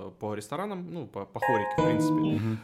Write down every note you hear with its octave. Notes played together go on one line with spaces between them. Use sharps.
C5 G#5 A#5
D#3 E3 A#3 D#4 B4
G3 A#3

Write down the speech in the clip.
по ресторанам, ну, по, по хорике, в принципе. Uh-huh.